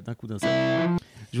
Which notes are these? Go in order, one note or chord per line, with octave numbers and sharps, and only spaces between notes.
C3 E4
F3